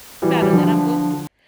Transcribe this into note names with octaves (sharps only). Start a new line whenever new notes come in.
E3 G3
G3
D3 F3